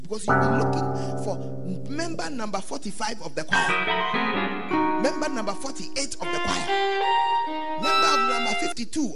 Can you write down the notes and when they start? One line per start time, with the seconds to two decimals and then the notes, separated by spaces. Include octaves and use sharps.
0.28 C2 F#2 G4 E5 F#5
3.53 F#4 A#5 G6
3.68 F#3 E4 A#4 D#6
3.87 A4 E5 F#5 A#5 B5
4.00 C6
4.13 A3 B3 C4 G#4 A#4
4.33 F#3 G3 D4 F4 G#4
4.69 D#4 F#4 D7
6.23 F4
6.67 G4
7.03 A#5
7.47 D#4
7.83 G4 E6
8.29 F5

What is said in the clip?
because you'll be looking for member number 45 of the choir, member number 48 of the choir, member of number 52